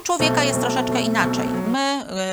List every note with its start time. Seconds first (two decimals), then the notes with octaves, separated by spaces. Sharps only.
0.19 B1 B2 A3 C4
0.53 B1 B2 A3 C4
0.87 B1 B2 A3 C4
1.21 B1 B2 A3 C4
1.54 F#3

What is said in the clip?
człowieka jest troszeczkę inaczej. My